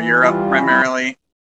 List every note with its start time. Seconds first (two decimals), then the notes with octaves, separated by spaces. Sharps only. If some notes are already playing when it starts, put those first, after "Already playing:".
Already playing: E3
0.21 G3 F4
0.49 C#4
0.60 G3 E4